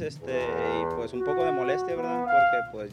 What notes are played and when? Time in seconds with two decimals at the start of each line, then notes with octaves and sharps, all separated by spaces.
0.21 E2
1.14 F#4
1.96 B3
2.26 F5